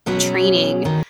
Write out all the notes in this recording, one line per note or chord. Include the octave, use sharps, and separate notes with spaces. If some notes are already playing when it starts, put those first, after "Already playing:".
B2 F#3 B3 C#4 G#4
D#3